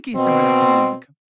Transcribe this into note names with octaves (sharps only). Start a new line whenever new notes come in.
B2 C4